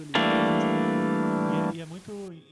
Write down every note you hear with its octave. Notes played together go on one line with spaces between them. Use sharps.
E3 G3 A3 A#3 D4